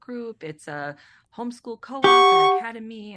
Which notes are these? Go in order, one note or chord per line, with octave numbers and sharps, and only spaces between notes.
G4 F#5 C#6